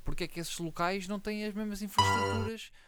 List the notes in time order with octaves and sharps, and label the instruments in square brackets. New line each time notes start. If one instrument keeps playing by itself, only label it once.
[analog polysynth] G2 F6 [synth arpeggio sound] B5